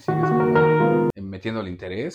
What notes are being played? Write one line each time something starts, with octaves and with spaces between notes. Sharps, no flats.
D#3 F#4
F#4
A#3
A#4
D#3 A#4
G#3 B3 F4